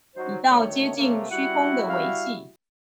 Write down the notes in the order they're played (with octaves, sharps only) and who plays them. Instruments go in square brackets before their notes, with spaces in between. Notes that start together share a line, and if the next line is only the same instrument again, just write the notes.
[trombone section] F#3 D#4 [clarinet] C5
[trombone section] D2 D#3 A3 [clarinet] C#5
[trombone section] C3 A3 A#3
[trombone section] G3 E4 F#4 [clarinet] F#5
[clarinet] F5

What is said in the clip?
已到接近虚空的微细，